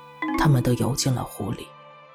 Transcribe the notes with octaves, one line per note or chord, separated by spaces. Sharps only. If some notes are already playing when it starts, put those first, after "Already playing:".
D#4
C4
E4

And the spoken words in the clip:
他们都游进了湖里，